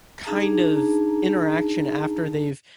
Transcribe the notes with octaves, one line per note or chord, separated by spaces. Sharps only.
D4 D#4 G#4 A5 A#5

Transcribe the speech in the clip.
kind of interaction after they've